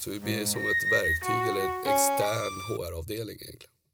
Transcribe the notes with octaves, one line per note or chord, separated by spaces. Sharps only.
G#2
A#6
F#4
C#4
D6